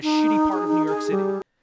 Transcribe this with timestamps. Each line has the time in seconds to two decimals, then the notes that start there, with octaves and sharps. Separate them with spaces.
0.03 D#4
0.53 G#4
0.68 D#4
0.88 G#4
1.11 G3